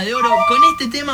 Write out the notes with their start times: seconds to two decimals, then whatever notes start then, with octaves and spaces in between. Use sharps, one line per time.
0.15 D6
0.23 A#5
0.31 E5
0.39 D6